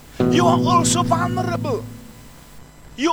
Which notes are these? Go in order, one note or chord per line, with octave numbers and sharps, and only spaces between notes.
A1 B2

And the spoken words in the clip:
You are also vulnerable. You